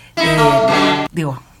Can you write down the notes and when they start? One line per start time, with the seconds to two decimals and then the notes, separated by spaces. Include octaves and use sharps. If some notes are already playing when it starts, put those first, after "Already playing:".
0.17 D#4 E4
0.37 A3
0.68 F#2 B2 D3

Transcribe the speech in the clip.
eh, digo,